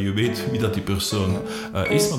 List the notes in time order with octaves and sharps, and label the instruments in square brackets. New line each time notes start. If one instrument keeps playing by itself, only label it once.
[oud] G2 C#3 A3
A3 C#5
[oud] C#3 E3 G3 [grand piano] G#3 C#7